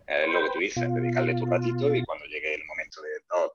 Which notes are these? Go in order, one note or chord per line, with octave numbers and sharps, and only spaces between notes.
B4 C5 G5
B2 F4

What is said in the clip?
Es lo que tú dices, dedicarle tu ratito y cuando llegue el momento de dos,